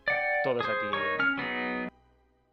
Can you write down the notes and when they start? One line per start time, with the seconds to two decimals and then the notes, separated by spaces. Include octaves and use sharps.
0.08 D5 F#5 G5
0.60 G#4 C5
0.93 D#4 A#4 C#5 C#6
1.19 C#4 F6
1.37 F#3 B3 D#4 G#4